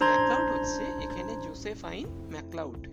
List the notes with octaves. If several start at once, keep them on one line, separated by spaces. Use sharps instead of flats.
D4 C5 A#5 C6 G#6